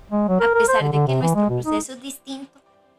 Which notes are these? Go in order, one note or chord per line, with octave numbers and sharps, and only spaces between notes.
G#3
F#3
A#4
A#4
C5
D3
D3
C3
E3
G#3
B2
D#4